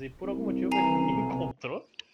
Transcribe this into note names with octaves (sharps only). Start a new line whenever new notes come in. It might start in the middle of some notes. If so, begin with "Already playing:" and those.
C2
E3 G#5 A#5 C7
B1 C3